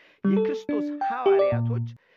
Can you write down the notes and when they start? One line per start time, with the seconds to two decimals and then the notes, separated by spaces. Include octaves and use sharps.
0.25 G3
0.37 A4
0.69 D4
1.01 G5
1.26 G4
1.39 D5
1.52 A#2